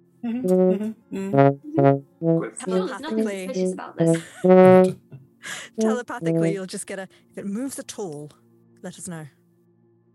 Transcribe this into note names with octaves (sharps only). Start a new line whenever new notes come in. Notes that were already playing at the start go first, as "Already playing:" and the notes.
F#3
C#3
C#3
E3
F#3
A3
F#3
E3
F#3
A3
E3